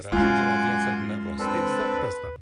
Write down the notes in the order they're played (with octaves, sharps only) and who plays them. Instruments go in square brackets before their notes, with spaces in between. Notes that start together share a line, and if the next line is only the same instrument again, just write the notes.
[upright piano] F#2 F4 [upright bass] G#3 [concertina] F#5 G#5 D6 [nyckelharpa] C6
[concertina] C4 D4 A4 [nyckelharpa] B4